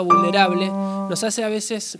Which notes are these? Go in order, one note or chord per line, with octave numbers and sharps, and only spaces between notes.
G3 D6